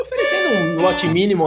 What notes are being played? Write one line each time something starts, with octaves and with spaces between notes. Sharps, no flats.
C#5 D5
D4